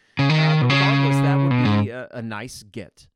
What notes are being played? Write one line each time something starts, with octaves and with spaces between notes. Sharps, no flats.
C#3
D#3
B2
C#3
B2
G#2